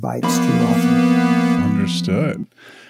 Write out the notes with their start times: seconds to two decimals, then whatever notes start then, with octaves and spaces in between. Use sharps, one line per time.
0.23 F2 A#3 B3 B5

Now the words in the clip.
bites too often. Understood.